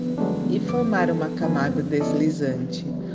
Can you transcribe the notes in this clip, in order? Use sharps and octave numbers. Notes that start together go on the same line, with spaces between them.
F#3 G#3 A3 D4
F2 D6
A4
F#2 E3 F3 A#3 B4 G#5
F#2 C4
C#4 E4 A4 D5 D#5